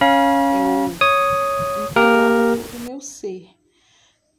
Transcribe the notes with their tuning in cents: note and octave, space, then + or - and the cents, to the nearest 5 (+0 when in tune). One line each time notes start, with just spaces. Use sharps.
C#4 +0 F5 +0 B5 -40
C#5 +0 D#6 +0
A#3 +0 G4 +10 A#4 +0